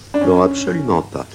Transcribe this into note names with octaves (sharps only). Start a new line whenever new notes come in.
D4
C#4